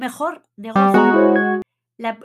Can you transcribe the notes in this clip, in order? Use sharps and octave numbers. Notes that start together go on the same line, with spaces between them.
G3
G#3 B3 F#4 G#4 A#5
E4 C5 C#5
G#6